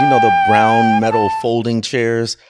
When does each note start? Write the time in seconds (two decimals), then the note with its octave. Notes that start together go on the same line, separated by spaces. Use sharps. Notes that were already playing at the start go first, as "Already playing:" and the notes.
Already playing: G5
1.02 G5
1.11 A5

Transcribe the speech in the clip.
You know, the brown metal folding chairs.